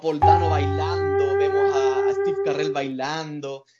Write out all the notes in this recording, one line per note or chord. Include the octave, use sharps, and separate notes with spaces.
F#2 G4 G5 G#5